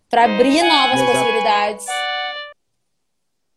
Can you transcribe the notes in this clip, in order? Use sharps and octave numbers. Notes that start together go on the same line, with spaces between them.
D#4 C5
F#5 G#5
B4 C#6
D5 F#5